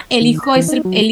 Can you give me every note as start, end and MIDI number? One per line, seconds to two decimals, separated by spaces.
0.21 0.39 51
0.43 0.51 82
0.56 0.68 52
0.68 0.81 63
0.85 1.01 54